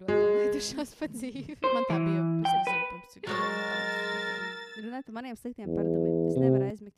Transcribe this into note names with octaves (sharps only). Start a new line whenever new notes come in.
G#3
C5
E3
G5
B4
F#3 G#3 A#4 C#5 E6 A6
E2
C3